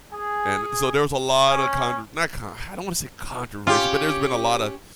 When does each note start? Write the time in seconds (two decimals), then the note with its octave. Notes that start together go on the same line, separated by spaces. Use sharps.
0.11 G#4
1.47 C#4
3.67 C#4 F4 G4